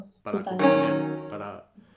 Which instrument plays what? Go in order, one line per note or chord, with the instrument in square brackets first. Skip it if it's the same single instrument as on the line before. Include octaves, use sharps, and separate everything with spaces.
[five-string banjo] D#3 F#3 C#4